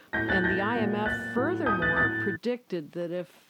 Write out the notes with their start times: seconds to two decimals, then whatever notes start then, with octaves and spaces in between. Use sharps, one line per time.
0.13 A2 F#3 G6 A#6
0.29 F#6 A6
0.44 G6 A#6
0.75 A#2 F#3
1.06 F#6 A6
1.35 A2 F#3
1.66 D#6 G6
1.82 F#6 A6
1.97 A2 F#3 F#6 A6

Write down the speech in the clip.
And the IMF furthermore predicted that if